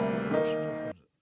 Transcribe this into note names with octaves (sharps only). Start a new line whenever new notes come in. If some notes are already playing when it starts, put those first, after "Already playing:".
Already playing: D2 C3 G3 A#3
D#3 A#3 D#4